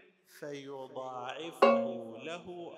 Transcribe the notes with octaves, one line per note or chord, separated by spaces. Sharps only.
A#3 C5 C#5